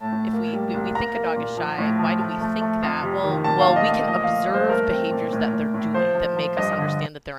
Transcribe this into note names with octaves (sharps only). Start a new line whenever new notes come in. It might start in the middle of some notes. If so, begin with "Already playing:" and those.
Already playing: A2 A3 A5
A2
A#3
G3
C2
A#3 A#5
A#3
A#2
F3
A2
F3
A3
A3
A3
F2
C3
D#3
A#2 A5
F5
A#2
D#5
A3
D#5
F3 D#5
F3 F5
G2
C5
A3 A#4
C4
A#2
A2
A2
A2
F3 C5
F3
F3
G2 D#5
D3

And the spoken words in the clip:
if we, we, we think a dog is shy, why do we think that? Well, well, we can observe behaviors that they're doing that make us understand that they're